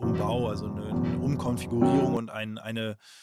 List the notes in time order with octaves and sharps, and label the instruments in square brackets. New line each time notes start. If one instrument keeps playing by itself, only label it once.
[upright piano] F#1 E2 B2 F#3
F#1 E2 B2
F#2 D#3 F#3 C#4